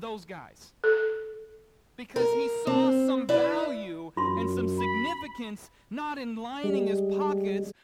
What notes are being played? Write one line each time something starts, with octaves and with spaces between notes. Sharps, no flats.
A4
A#4
C4
E4 B4 D5
F#2 F4 C6
B5
G3 G#3